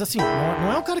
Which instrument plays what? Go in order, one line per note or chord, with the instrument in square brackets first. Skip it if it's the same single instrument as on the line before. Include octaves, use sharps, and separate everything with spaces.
[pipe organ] E2 D3 [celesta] E4 G#4 [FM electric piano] A#4 E5 [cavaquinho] G5 B5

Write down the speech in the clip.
assim, não, é- não é o cara